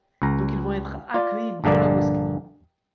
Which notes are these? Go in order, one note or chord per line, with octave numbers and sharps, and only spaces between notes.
C#2 A#5
F4 D5
A#1 G2 D3 A#3 D5